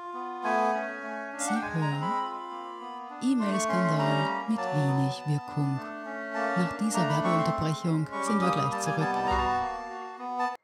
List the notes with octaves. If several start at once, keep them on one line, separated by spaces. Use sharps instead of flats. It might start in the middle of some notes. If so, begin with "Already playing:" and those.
Already playing: F4
B3
A3 G#5
C#4
A3
D4
F5
F#5
G5
G#3 G#5
A#5
C4
B5
F4
A#3
B3
D4
A3 C6
C#6
C#4 C6
C6
G3 A#5
A#3
F#3 A5
B3
B3
D4
A3
C#4
A#3 A5
D4
A3 A#5
B5
C4 C#6
C6
G#3
C#4
G3 C#6
D6
A#3 D#6
D#6
G3 A5
G#5
B3 A5
A5
F#4 A#5
A5
A#3
F#4
B3
A5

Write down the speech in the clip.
Sie hören E-Mail-Skandal mit wenig Wirkung. Nach dieser Werbeunterbrechung sind wir gleich zurück.